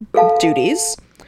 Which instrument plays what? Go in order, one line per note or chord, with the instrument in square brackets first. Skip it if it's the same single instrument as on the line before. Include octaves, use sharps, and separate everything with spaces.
[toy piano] G#4 A4 F5 A5